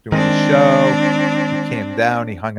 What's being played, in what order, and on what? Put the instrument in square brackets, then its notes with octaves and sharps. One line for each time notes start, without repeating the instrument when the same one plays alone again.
[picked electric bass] D#3 G#3 [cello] C4 D4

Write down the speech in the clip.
doing the show. He came down, he hung